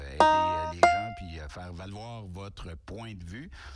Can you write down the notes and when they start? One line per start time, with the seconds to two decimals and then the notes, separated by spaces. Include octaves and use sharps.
0.20 D#4
0.83 F5